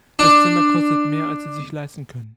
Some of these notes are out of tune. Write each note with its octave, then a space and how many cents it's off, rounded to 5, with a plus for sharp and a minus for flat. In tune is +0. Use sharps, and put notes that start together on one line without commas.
D4 +10